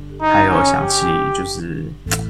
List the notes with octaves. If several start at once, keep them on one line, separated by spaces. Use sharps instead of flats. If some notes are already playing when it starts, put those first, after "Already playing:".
D#4
C#4
G4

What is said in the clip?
还有想起就是